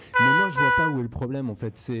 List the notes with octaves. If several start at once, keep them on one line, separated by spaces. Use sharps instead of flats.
B4
B4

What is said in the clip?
Mais moi je vois pas où est le problème en fait.